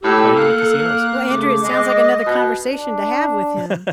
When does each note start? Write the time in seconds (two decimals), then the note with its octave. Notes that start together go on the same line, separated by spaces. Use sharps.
0.03 A2 G4 A4 E6
0.36 A#3 F#6
1.27 C#3 A3 D6
1.63 G#3 D#5
2.26 B2
2.69 D4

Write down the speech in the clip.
playing in the casinos. Well, Andrew, it sounds like another conversation to have with him.